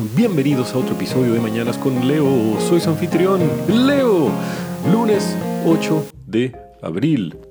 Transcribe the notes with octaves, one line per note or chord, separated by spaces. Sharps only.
D#3 F#3 C4
F3 G#3 D#4 G#4
F3 G#3 C#4 F4
F2 C3 D#3 F#3
F3 C4 F#4
C#3 G#3 C#4 G#4
F3 C4 F#4
G#2 F#3 C#4 F4
F3 A#3 C#4 G#4
G#2 F3 G#3 D#4
F2 C#3 G#3 C4 F4
F2 C3 D#3 A#3
F#2 C#3 G#3 C4 F#4
F3 C4 F#4
C3 F3 G#3 C#4 F4
F#2 C#3 F3
F3 A#3 C#4 F4 G#4
F#2 F3 G#3 D#4
F3 A#3 F4
C#3 G#3 C4 D#4 G#4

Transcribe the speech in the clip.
Bienvenidos a otro episodio de Mañanas con Leo. Soy su anfitrión, Leo. Lunes 8 de abril.